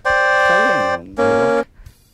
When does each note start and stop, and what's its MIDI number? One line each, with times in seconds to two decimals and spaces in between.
0.05 0.95 72
0.05 0.95 74
0.05 0.95 79
1.18 1.60 58
1.18 1.60 61